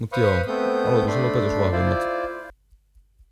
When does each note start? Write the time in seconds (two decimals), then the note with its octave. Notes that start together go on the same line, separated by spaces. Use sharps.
0.12 B4 C5 F5 B5 C#6 D#6
0.47 A3 B3 C4 D#6 G6
1.07 A3 D4 B5 C6
1.72 E4 F4 C5 D5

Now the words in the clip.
mutta joo, aloitus ja lopetus vahvimmat.